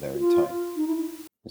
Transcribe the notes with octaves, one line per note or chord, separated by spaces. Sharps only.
F#4
F4
D#4
E4